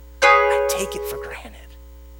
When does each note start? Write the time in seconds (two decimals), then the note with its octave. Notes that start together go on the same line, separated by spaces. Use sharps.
0.22 G#4 B4 C#5 G6